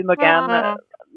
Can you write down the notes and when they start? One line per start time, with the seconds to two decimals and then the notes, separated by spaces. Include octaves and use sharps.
0.19 D4
0.33 C4
0.48 A#3
0.62 G#3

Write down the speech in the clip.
immer gern äh,